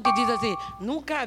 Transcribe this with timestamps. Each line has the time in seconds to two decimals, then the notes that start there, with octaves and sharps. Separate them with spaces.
0.05 G5 C#6 D6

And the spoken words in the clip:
que diz assim: nunca